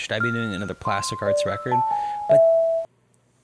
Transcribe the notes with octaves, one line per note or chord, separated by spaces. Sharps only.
F6
C6
D5
E6
A5
G#5
E5